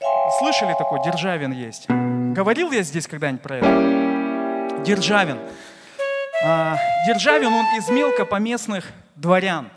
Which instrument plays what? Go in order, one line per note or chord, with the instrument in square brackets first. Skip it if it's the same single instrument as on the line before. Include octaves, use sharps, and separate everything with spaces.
[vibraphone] C#5 E5 F5 G5 G#5 C6
[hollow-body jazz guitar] B2
[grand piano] G3 A#3 C#4 E4 G4
[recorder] C#5
E5
F5
A4
A5
B4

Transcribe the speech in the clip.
Слышали такой? Державин есть. Говорил я здесь когда-нибудь про это? Державин. А, Державин, он из мелкопоместных дворян.